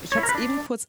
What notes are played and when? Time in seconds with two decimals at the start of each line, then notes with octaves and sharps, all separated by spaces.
0.12 C#5
0.18 E4
0.23 A#4
0.29 B4
0.35 D4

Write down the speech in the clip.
ich hatte es eben kurz